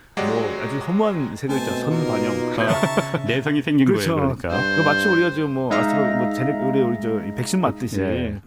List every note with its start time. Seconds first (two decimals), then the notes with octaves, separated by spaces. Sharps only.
0.17 F#3 G#3 F#4 G4 D5
1.49 B2 A3 C4 C5 G#5 A5
1.90 A#3 D#4 F4 A#4
2.67 C#3 E5 A5 A#5 C#6
4.51 G2 C5
5.70 G#3 D#4 E5 F5 A#5